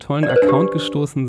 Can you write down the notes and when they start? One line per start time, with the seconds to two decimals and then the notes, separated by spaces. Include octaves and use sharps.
0.23 D5
0.29 C5
0.36 B4
0.42 D4
0.49 G4